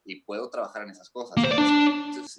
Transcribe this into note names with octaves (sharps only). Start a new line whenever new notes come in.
A#3
C5
D5
D4